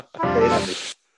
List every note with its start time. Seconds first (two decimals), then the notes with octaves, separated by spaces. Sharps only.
0.19 E4
0.23 F2 C3 G3 D4 F4
0.40 A4
0.50 F4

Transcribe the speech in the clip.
Ich erinnere mich.